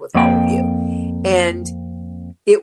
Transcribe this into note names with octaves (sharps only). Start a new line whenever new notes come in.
F2 A#3 G5